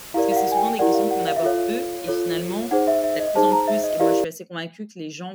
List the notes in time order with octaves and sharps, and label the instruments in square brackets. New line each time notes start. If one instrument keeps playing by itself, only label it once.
[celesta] E4 G4 A#4 D5 F5
F5
F#5
G#5
G5
E4 G4 A#4 D5 F#5
F5
F#5
F5
E5
F4 A4 C#5 F5
F4 A4 C#5
D#4 G#4 C5 F#5
E5
E5
D#5
D#4 G#4 C5 A5
A#5
E5
D#5
E4 G4 A#4 D5 F5